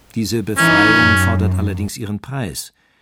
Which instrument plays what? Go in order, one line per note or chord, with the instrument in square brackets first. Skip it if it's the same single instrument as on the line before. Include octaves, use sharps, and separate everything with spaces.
[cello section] E3 D#4 [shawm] C#4
[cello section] F#2